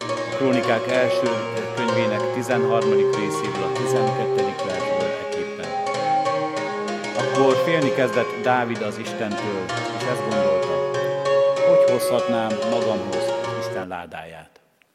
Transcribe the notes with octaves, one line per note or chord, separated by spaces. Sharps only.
A#2 D#4
C#4
D#4
F#3
F4
A#2 F#4
C#4
F#3 C4
A#2 A#4
F#3
A#4
A#2 C5
F#3
C3
C3 C5
D#3 A#4
F#4
C3
F#4
C3 D#4
C4
C3 C#4
D#3 C4
C#4
G#3 D#4
C#4
G#3
G#3
G#3 C4
C#4
D#3 C4
D#3 C#4
G#3 D#4
G#3 F4
D#4
C#5
C3 C5
C#5
F3 C5
F3 G#4
G#3 F#4
A#2
G#3
F3
F4
A#2 D#4
A#2 F4
D#4
F4
C#3 F#4
F#3 F4
C#3 G#4
C#3 C5
C#3 C#5
F#3 D#4
F#3 F#4
F#3 F#4
F#3 G#4
F4
F#4
A#2 G#4
F#3 G#4
A#4
A#2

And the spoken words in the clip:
a Krónikák első könyvének 13. részéből, a 12. versből eképpen. Akkor félni kezdett Dávid az Istentől, és ezt gondolta, hogy hozhatnám magamhoz az Isten ládáját.